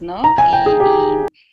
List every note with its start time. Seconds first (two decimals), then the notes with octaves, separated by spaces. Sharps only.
0.24 A#5
0.38 G#5
0.53 G5
0.66 G#4
0.80 G4